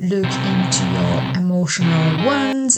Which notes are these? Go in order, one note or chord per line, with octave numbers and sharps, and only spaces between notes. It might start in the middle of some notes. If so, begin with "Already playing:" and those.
B1 C3
C3 E3
D#4 G#4